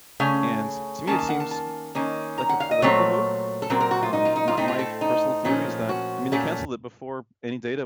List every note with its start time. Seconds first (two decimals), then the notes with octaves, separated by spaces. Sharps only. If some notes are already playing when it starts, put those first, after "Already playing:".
0.20 C#3 A3 C#4 F5
1.07 D#3 A#3 C#4 A5
1.19 A5
1.29 F#5
1.40 A5
1.51 A5
1.95 D#3 A#3 C#4
2.38 A#5
2.49 F#5
2.60 F5
2.71 D#5
2.82 A#2 F#3 A3 C4 C#5
3.62 A4
3.70 A#2 F#3 C4 A#4
3.81 A#4
3.91 F#4
4.03 F4
4.13 D#4
4.25 F4
4.36 D#4
4.48 F4
4.57 A2 A3 C4 D#4
4.68 F4
4.79 A4
5.01 D#4
5.45 A#2 F3 A3 C#4
5.89 F#4
6.32 A#2 A3 C#4